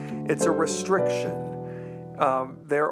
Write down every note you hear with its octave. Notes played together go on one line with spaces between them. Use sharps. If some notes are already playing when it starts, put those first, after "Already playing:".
Already playing: D2 A3
D2
G2 A4 C5
F#3
B2 B4 D5
E2